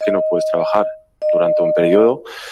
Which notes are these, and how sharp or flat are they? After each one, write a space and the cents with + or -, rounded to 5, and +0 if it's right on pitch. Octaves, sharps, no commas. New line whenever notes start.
D#5 +10
D#5 -35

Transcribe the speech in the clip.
que no puedes trabajar durante un periodo